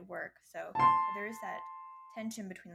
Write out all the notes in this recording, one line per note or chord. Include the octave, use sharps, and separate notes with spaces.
A5 C6